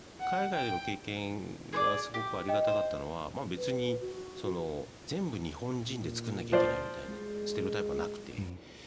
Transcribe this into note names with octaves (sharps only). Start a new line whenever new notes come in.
F#5
G5
G#4 C5 D5
G4
D#5 G5
C5
B4
F#4
A#2
F3 C5 D5
G#3